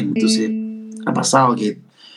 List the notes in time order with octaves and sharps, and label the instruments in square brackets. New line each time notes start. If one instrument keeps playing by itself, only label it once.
[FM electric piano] A3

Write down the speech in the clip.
Entonces, ha pasado que